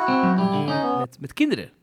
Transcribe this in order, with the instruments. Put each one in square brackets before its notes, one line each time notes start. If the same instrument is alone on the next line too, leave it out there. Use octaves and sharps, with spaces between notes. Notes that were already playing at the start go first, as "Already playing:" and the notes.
Already playing: [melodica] E4 F#4
[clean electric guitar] C4
F#2
[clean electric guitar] G3 [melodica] E4
[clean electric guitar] D3
[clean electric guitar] C#4 [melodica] D#4
[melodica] B3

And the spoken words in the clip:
eh, met, met kinderen.